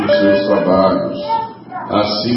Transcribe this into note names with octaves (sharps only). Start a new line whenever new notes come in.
D5 G#6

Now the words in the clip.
os seus trabalhos, assim